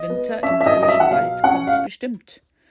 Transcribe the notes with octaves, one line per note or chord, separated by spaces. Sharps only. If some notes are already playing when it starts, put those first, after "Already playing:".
Already playing: D#5
B3
C#4 E5
E5
D#5
F#3
D#5
E5
F#5
B2 F5
C#4 F#5
F5